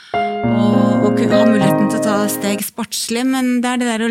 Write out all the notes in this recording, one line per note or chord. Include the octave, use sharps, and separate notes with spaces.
G#3 F5
A#2
C4
G#3
C4 D#5
D#3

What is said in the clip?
og, og ha muligheten til å ta steg sportslig, men det er det der å